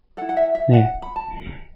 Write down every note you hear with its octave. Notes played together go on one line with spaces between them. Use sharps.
E4 A4 F#5
F#5
E5
E5
F#5
B5
A5